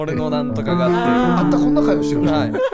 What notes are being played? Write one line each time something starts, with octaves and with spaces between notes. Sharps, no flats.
B3
B3
A2
F3
F4
B3
F3
D3
D3
A3
D3
D4
A2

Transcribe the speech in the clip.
俺のなんとかがっていう。あったこんな会話してるはい。